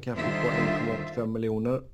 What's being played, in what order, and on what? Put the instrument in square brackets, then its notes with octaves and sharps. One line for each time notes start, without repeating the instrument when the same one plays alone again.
[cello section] D3 D#3 G3 F4 C5 E5